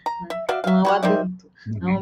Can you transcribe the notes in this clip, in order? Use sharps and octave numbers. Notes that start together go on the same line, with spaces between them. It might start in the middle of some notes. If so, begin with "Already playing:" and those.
A#5
E5
F#4 D5 E5 F5
E5 F5
F#3 F#4 F#5
D#3 C5 D5 E5